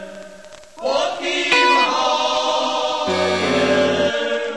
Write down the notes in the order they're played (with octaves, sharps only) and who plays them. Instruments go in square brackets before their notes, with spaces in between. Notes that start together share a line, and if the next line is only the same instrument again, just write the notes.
[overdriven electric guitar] B4
[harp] F#2 [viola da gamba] F#4 [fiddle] C#5 D6
[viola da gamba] D3 B3 G#4 [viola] C4 [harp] C5 E5 F#5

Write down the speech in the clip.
pod tým hájem.